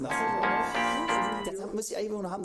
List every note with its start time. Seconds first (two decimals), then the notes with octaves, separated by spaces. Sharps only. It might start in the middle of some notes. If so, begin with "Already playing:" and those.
0.10 G#2 F3 A#3 C#4 A5
0.42 G#2 F3 A#3 C#4
0.75 A#2 F3 A#3 D4 G4 B5
1.08 A#2 F3 A#3 D4 G4